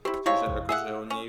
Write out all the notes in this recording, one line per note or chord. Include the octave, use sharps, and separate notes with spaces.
C4 E4 G4
G#3 C4 E4 C#5 F5
G#4 E5 F#5 E6
C#4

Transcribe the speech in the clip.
čiže akože oni